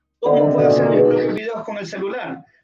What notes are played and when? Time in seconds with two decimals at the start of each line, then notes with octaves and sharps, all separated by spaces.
0.25 D#3 A4 D5 F#5
0.36 D3
0.47 C3
0.58 B2 A4 D5 F#5
0.70 A#2
0.81 A#2
0.92 B2 D#4 G#4 B4